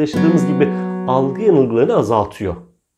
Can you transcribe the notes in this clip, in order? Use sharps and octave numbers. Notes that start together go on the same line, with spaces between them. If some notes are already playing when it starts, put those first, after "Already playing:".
F#3 B3